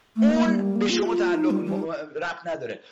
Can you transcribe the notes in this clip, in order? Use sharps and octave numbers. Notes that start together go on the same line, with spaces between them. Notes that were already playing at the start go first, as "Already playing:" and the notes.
A3
A#3
G3
A#3
F4
G4
F4
D#4
G3
G3